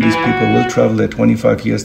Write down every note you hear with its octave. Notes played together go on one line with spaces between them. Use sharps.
E3
E3
F#4